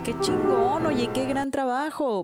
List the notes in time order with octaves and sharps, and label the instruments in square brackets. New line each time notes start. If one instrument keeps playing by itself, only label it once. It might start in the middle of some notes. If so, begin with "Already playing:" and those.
Already playing: [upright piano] F1 E2 C3 E3
[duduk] G4
[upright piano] B1 A2 F3 G#3 [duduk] F#4
[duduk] G4
[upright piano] B1 A2 F3 G#3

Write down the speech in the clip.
Qué chingón, oye, qué gran trabajo.